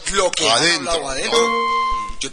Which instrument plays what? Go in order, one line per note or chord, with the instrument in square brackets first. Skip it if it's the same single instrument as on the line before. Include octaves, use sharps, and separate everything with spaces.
[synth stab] A#3 C#6 [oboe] C6